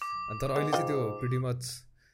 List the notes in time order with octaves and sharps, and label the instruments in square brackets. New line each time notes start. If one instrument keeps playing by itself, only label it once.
[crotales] D6
[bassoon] G#3 [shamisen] B3
[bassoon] G#2 [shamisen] F4 D#5 G5